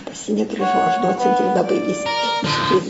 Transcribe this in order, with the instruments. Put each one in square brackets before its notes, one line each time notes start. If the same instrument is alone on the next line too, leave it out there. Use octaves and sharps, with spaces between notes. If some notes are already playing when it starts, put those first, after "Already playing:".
[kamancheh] C#5 F#5
B3
D5
[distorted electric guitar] A#4
D3 F3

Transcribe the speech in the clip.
pasinegrįžau, aš docentį labai įsižeidžiu,